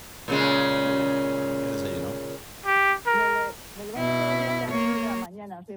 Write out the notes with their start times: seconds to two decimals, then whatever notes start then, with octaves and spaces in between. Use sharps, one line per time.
0.28 A#2 C#3 G#3
2.66 G4
3.07 A#4
3.96 B2 E4
4.71 A#3 C#5